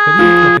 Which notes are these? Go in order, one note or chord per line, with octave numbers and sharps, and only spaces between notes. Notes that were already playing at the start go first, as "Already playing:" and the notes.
Already playing: G#4
F3